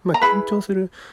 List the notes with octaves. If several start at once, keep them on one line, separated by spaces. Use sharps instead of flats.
A#5
E4 G#4 B4 B5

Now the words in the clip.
まあ緊張する